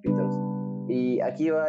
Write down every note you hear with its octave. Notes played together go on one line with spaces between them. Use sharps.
C#3 G3 B3 D4 B4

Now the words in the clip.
Peters? Y aquí va